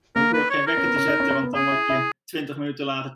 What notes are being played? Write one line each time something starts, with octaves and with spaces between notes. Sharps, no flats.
A#3 A#4
B4
C#5
A#4
C#4
B3
C#4
D#4
C#4
C#4
B3
C#4 G#4
E4
E4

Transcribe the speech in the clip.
Dan hoef je ook geen wekker te zetten, want dan word je twintig minuten later